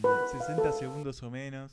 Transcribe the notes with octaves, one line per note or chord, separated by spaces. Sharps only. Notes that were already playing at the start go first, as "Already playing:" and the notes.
B4
F5
A4